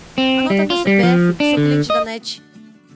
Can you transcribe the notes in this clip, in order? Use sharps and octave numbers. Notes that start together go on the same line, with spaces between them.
C4
G3
F4
G3
F3
D4
D3
D#5